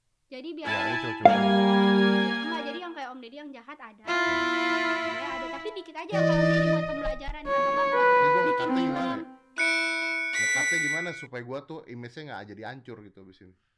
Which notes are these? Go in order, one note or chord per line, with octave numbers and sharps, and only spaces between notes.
E4 G#5 A5
G3 A#3 F5 G#5
E4 F4
E3 D5 D#5
C#5
B4
C4
E4 F#6 C#7 D7
B6